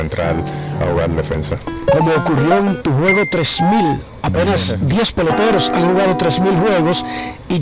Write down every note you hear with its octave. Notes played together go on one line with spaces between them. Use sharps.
F#1 D3 C4 F#4 G5 G6
A1 F#2
E4
C#5
A5
F3
A#3
F5
B3
C7
G#5
F#2
B3 D#4 G4 G#4 F5